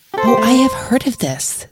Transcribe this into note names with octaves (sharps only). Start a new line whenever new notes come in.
G4
A4 C5
G4
A3
A#3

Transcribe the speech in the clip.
Oh, I have heard of this.